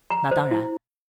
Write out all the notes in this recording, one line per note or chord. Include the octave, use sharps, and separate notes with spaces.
A#5
C5
E4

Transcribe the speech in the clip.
那当然。